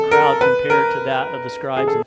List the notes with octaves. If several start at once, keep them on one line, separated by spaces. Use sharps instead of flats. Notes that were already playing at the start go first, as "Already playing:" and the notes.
Already playing: A4
A#4
B4
A#4
G#4
A4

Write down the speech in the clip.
crowd compared to that of the scribes and